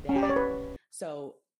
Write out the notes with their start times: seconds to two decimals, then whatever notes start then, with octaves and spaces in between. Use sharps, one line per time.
0.09 C#4
0.16 G4
0.23 D5
0.29 C#5
0.36 B4